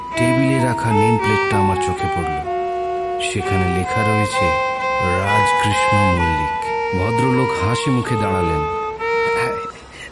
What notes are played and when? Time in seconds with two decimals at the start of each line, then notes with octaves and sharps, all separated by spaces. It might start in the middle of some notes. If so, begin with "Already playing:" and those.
Already playing: B5
0.12 E4
0.59 A#5
0.89 A4
1.21 G4
1.52 F#4 A5
1.76 G#5
1.98 G4 G5
2.22 F#5
2.45 F#4 F5
3.39 G4 F#5
3.86 C5
4.32 C5 G5
4.79 C5
5.26 B4 G#5
5.73 C5
6.19 B4 A5
6.65 A#4
7.13 A#5
7.35 B5
7.59 C6
7.82 C#6
8.05 A4 D#6
8.99 A#4 E6